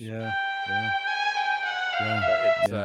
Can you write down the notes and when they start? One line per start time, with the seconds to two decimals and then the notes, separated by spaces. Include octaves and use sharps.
0.22 G5
1.07 G#5
1.37 G5
1.65 F#5
1.93 F5
2.21 E5